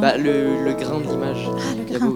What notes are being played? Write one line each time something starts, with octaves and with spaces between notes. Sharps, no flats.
E3
A3 D#4 A4
E3
A3 D#4 A4
B2
F#3 B3 E4 A4
B2
F#3 B3 E4 A4
A2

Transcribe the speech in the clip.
Bah, le, le, grain de l'image. Ah, le grain.